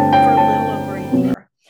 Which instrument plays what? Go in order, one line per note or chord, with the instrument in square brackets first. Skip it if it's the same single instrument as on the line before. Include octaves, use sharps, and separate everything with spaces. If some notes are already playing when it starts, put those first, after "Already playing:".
Already playing: [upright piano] G2 D3 A3 C4 G5 A5
G5
A5
C3 F#3 B3